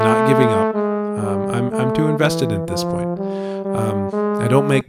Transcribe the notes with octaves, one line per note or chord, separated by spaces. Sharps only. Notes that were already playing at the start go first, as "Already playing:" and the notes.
Already playing: A3
G#3
G3
A3
E3
F3
G3
G3
G#3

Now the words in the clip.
not giving up. Um, I'm I'm too invested at this point. Um, I don't make